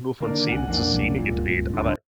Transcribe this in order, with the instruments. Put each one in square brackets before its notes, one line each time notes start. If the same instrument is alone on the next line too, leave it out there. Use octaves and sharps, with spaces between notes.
[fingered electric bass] D3 D#3 [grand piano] A#3 D4 A#4
[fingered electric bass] C2 A2 [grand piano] F#5 G#5
[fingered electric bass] B1 F2 [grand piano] A#3 D4 F#5
[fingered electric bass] C2 F#2 A2
[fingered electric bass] D1 C#2 G2 [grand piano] A#2
[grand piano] D3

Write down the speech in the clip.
nur von Szene zu Szene gedreht, aber